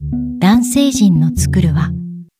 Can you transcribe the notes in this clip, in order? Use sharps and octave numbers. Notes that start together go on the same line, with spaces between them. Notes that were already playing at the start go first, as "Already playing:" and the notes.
Already playing: D2 D3
B3
B3
B3
C4
B3
E2 C#3 F#3
F3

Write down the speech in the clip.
男性陣の作るは